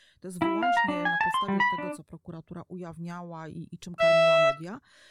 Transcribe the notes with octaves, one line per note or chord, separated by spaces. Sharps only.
E4
F5
A#5
D4
G#5
A5
C6
G3
B5
D4
E5